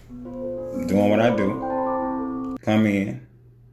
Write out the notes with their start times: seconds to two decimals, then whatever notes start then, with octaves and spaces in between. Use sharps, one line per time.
0.09 B3
0.25 F4 C5
0.41 A4
0.58 D4
0.74 B3
0.90 F4
1.01 C5
1.06 A4
1.11 D5
1.22 E4
1.30 B5
1.38 C4 C6
1.53 A4 C5
1.62 G5
1.70 C4 A5
1.78 B5
1.86 E4 D6
2.02 C4
2.18 A4
2.34 C4